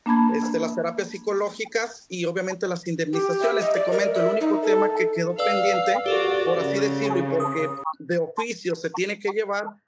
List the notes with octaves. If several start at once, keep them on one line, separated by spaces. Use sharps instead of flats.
A#3 D4 A5 B5 G#6
G4
E5
D#5
D5
A#4
E5
D#4
A4
B4 D5 F5 E6
F#4 G4 A4 A#4 D5
C#3
D#6